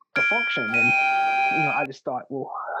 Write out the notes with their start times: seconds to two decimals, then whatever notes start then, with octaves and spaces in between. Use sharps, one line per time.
0.16 F6 G#6 D7
0.74 G5 D#7